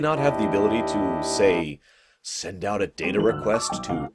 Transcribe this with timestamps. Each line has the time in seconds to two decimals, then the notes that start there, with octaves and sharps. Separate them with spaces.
0.15 D#2 D4 E4 G4 D#5
3.03 G3 B3 C4 G4
3.17 E3 F3 A3 F#7
3.30 G#1 D2 E6 F#6
3.53 A5 C#6 D6 E6
3.70 B1 G5
3.89 C#2 C#3 F#4 F5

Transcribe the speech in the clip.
not have the ability to, say, send out a data request to,